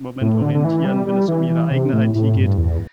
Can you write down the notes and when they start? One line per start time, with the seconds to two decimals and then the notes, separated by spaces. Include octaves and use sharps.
0.21 A2
0.42 D3
0.54 D3
0.64 E3
0.85 G3
1.06 G3
1.28 E3
1.50 E3
1.71 C3
1.93 A2
2.15 A2
2.36 G2
2.57 E2